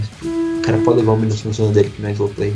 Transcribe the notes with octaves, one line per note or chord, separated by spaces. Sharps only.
E4